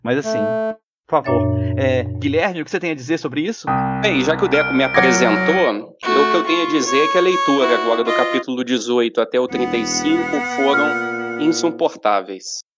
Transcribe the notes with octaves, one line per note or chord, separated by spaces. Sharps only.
A3
F#2 A#2 D4 C#5 E5 A6
C2 G5 D#6
F6 D7
F#3 F#5 D6 G#6 A#6 C#7
A3 F#4
F4 C#6
C#5
C#5
E4 F#4
F4 D#5
E1 B3 F#5
A#2 F6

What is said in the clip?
Mas assim, por favor. É, Guilherme, o que você tem a dizer sobre isso? Bem, já que o Deco me apresentou, eu, o que eu tenho a dizer é que a leitura agora do capítulo 18 até o 35 foram insuportáveis.